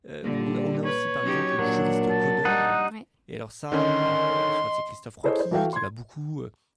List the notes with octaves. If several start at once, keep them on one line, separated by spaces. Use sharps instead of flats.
A#2 D3 G3
B4 C#5
F#3 C#4 D#4 G4
A#2 F#3 D4 A#4
A5
G3 D#4 F#5
D3 D#3 C#4 D#5 C6
E4 G#4 A4 C5 C#5 D#5
C5
E3 F#4 A4 F5 G5
C6 G#6